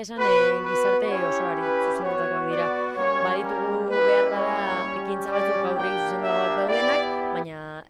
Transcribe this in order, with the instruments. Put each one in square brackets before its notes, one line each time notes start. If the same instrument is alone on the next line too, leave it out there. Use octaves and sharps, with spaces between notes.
[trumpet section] B3 F#4 B4
B4
C#4 E4 G4 C#5
B4
B3 F#4 C#5
D5
G3 A#3 C#4 C#5
A#4
G3 A#3 C#4 E4 B4
C#5
G3 C#4 G4
D5
A#3 D4 G4 G5
E5
B3 E4 G4 D5